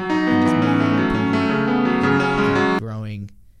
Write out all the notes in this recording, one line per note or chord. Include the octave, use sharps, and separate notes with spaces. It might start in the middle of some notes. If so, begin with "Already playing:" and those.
Already playing: F#3
D#4
B3
E3
C#4
A3
F#3
C#4
A3
C#3
B3
F#3
C#3
C#4
G#3
F#3